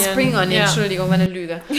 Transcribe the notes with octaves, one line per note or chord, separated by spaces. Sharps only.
D#3
F3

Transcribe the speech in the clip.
Spring Onion, Ja. Entschuldigung, war eine Lüge.